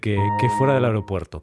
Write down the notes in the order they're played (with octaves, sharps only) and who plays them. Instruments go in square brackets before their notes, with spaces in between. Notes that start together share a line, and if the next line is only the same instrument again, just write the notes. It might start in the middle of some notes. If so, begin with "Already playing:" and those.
[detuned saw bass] G#2 [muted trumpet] A#5